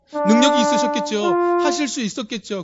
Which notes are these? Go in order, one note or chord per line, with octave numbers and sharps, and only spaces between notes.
D4
F4